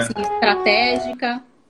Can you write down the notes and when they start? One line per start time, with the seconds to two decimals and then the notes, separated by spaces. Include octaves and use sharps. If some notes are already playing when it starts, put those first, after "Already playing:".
0.16 G#4 G#5
0.46 F#4
0.77 F#5
0.89 E5